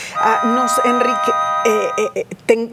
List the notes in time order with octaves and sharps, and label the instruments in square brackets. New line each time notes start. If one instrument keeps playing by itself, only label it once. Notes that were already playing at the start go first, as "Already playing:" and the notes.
[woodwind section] D#5 F5 G5 B5 D#6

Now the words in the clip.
ah, nos eh, eh, eh,